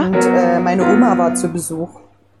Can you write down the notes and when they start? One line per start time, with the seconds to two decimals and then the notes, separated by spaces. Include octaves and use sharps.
0.13 F#3 B3 F#4 A#4 C#5
0.80 F#3 B3 F4